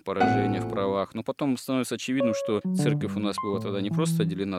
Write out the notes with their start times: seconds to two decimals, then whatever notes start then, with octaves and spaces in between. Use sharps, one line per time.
0.20 A1 A#2 A3 C4 F#5
2.20 C#5
2.65 F#3
2.79 D3
3.01 G2
3.38 C6
3.54 A2
3.91 E3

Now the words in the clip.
поражение в правах. Но потом становится очевидным, что церковь у нас была тогда не просто отделена